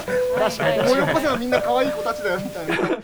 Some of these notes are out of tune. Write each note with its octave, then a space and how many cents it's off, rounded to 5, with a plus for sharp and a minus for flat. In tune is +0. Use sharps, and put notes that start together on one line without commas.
B4 +25
C#5 -15
D5 +30